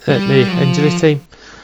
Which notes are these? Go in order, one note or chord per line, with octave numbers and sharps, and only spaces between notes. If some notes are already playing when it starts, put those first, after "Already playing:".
G3
F#3
F3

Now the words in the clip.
at the injury time,